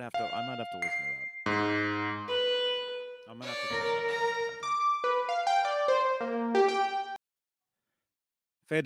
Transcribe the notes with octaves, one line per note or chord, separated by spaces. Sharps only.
F5
C7
G#2
B4
C#5 D5
A#4
A#5
D6
B4
F5
G5
D5
C5
A#3
G4
G5